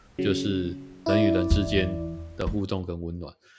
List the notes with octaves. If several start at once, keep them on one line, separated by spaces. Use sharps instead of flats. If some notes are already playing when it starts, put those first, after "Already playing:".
C#3 F#3
E4 D5
E2
A3